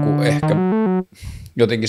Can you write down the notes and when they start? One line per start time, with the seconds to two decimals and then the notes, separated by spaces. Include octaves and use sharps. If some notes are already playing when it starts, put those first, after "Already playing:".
Already playing: D3
0.43 D#3
0.57 F#3
0.72 A3
0.86 F#3